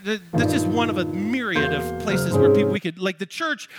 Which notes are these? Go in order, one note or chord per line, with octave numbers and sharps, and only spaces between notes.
G2 A#2 D#3 F3
E1 A#3 C6 G6
F#1 F6
G#2 C3 G#3 C#4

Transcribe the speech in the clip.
That's just one of a myriad of places where people we could, like, the church